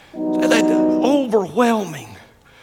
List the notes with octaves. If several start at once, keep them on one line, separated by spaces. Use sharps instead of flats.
E3 F#3 G3 B3 D#4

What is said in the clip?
That, that overwhelming